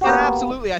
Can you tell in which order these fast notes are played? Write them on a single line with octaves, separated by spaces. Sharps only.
F#4 G4 A#3 B3